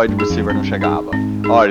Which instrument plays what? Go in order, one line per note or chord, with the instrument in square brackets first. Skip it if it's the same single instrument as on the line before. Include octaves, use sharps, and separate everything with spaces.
[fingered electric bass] G2
[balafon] D#4 G#4
[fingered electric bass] F2
[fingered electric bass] G2 [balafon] C4
[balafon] D#4 G#4
[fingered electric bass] G#2 [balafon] C4
[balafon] D#4 G#4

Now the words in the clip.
wide receiver não chegava olha,